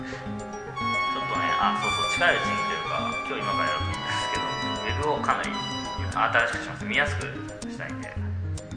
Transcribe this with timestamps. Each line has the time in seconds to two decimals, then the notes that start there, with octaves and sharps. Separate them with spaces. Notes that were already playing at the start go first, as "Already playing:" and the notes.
Already playing: C#4 G4
0.76 C#4 F#4 C#6
1.29 C#6
1.81 C#4 G4 D6
2.35 C#6
2.87 C#4 G4 D6
3.40 C#6
3.93 A3 D4 F#4 B5
4.98 C#4 E4 G4
5.52 B5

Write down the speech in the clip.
ちょっとねあそうそう近いうちにというか今日今からやろうと思ってるんですけどウェブをかなり新しくします見やすくしたいんで。